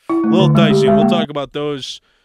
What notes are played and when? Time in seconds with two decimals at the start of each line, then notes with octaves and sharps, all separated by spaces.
0.09 E4
0.24 A3
0.39 D3
0.55 G#3
0.70 G4
0.88 G#3
1.02 A#3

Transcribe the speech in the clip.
little dicey, and we'll talk about those